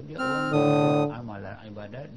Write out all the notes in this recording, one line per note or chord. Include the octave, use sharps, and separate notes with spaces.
C4 F6
A2 D3 D#6